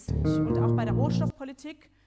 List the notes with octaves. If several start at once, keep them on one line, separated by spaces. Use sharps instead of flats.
D1
D#3
A#2
A#1
A#1